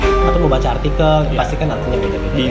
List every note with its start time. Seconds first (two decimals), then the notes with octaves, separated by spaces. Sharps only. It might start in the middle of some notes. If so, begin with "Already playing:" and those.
0.02 G#3 G4
0.21 F3
0.31 G4
0.40 G3
0.60 F3
0.88 C4
1.16 C4
1.45 D#3
1.74 G#3 A#4
1.93 G3
2.03 A#4
2.13 D#3
2.32 C5